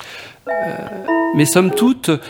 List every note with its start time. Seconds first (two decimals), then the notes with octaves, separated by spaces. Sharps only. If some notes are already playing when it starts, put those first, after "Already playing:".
0.47 B4 E5 G#5
1.08 E4 A4 E5 B5
1.69 C#4 G#4